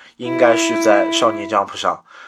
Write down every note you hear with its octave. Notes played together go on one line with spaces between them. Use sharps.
E4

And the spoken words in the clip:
应该是在少年 Jump 上，